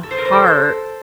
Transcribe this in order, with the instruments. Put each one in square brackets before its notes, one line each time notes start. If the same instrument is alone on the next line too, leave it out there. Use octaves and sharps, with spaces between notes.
[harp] A4
C5
A#4
C5
A4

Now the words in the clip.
heart,